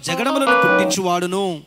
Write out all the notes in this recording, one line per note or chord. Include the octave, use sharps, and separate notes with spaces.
C4
D#4
A#3 C#4 B4 D6 F#6
F#3 D#4 G5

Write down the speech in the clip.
జగడములను పుట్టించువాడును.